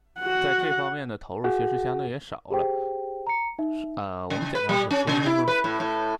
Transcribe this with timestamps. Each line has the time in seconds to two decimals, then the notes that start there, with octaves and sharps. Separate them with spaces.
0.20 F#4 F#5
1.44 F#4 G#4 F#5
2.50 G4 G#4 C5 G5
3.27 A#5 C#7
3.59 D#4 E5
4.30 C#3
4.55 B4
4.69 G3
4.91 C#4
5.07 C#3
5.26 E4
5.48 B4
5.64 A2
5.80 A2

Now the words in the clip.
在这方面的投入其实相对也少了。呃，我们简单说，其实就是